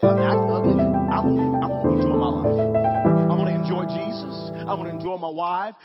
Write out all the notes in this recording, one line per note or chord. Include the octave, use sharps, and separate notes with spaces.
A2 G3 D5
C5
A4
A4
E2 C3 G3 C5
E5
G5
A5
C3 A3
A5
G5
D5
E2 D3 A3 C5
C5
A4
A2 A3 D5
E5
E5
G5
G5
E3 G3 E5